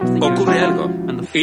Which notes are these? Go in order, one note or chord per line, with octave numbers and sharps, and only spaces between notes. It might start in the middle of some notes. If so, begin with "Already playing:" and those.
B2 F#3 B3 E4 F#4
F4
F3 G#3 C#4 E4 F#4
F4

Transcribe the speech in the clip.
ocurre algo y